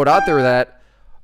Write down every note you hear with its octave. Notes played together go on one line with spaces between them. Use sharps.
G5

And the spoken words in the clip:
it out there that